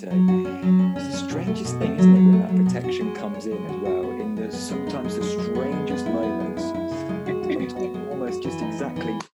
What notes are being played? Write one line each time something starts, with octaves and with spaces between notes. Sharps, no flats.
F#3
F#4
C#4
F#3
C#4
C#4
C#4
B2
A3
B2
A3
F#3
F#3
A3
F#3
B2
F#4
G#3
C#5
C#5
G#3
F#4
F#4
B3
B3
G#3
B3
G#3
D#4
G#3
G#3
G#3
B3
G#3
B3
E4
B3
G#3
E4
E4
C#3
G#3
F#4
F#4
B3
F#4
G#3
F#4
F#4
E3
D#4
B3
E3